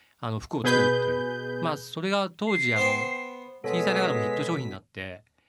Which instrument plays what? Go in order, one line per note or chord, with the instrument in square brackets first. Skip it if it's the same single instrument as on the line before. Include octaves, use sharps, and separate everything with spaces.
[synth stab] B2 G#4 B4 G6
[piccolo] C7
[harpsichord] B3 C5 G5
[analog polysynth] B2 B6 [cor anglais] G#3 [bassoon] B3 [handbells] A4 C#5 G#5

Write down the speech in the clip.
あの服を作るっていう。まあそれが当時あの小さいながらもヒット商品になって